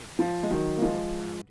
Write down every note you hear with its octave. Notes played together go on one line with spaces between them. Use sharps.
F3
G#3
D#3 F#3
A#3
F3 G#3